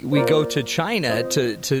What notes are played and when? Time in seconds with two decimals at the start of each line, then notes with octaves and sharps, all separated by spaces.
0.12 C5
0.16 A#3 F4 A#4 D5
1.09 C4 F4 C5 D#5